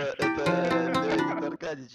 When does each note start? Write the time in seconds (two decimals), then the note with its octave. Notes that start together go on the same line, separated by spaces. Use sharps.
0.22 E4 G4
0.46 F3
0.70 C4 E4
0.94 C4
1.11 E4
1.18 D4 F4